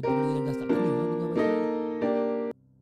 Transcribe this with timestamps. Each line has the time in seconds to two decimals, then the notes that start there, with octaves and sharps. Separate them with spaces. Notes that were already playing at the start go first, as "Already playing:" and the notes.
0.03 C4 G4 A#4
0.69 F3 A#3 D4
1.36 A#3 D#4 A4 D#5
2.01 A#3 D4 G4 D5